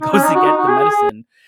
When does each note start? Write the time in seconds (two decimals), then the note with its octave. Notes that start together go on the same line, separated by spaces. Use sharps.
0.01 D#4
0.13 C#4
0.24 D#4
0.35 F#4
0.46 D#4
0.57 F#4
0.69 G#4
0.80 G#4
0.91 G#4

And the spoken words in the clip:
goes to get the medicine,